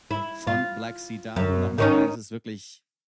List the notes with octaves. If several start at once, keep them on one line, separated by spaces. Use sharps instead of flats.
E4
F4
F#2
D#3 C#4 D#4